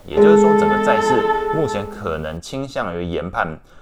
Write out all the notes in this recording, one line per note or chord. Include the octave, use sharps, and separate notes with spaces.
G#3 A4